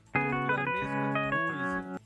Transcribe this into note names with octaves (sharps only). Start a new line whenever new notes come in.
C#3 B3 G#4
F#4
B4
G#4
B4
C#3 G#3 C#4
D#5
C#5
F#3 C#4